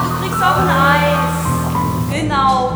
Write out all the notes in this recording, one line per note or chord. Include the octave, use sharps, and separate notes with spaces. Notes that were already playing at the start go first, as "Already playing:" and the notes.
Already playing: E1 E2 B2 D6
D#6
E6
E1 E2 B2 E6
D6
C#6
E1 E2 B2 C6
B5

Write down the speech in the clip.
du kriegst auch ein Eis. Genau,